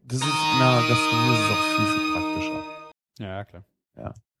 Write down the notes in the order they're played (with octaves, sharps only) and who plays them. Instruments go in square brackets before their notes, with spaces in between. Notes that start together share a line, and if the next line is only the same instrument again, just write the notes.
[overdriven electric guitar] D#4 A#4 [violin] D#6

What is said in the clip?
das ist in der Gastronomie ist es auch viel, viel praktischer. Ja, klar.